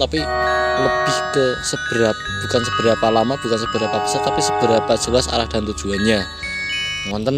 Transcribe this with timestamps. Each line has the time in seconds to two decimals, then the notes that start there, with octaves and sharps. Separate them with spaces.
0.17 A#3 F#4 D#5 F#5 A#6
0.42 A#6
0.47 G#6
0.77 F#6
1.06 D#6
1.36 G#6
1.76 F#6
1.86 G#6
1.95 A#6
2.20 A#6
2.25 G#6
2.56 D#6
2.64 C#6
2.73 D#6
3.66 D#6
3.74 D#4 G#4 F#5 C#6
5.93 A#6
5.98 G#6
6.21 A#6
6.43 C#7
6.69 F#7
6.72 D#7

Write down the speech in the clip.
tapi lebih ke seberapa bukan seberapa lama bukan seberapa besar tapi seberapa jelas arah dan tujuannya. Ngonten